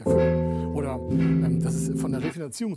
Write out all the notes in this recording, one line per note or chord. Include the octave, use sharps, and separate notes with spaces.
E2 B2 A4 C5
D2 C3 E3
B2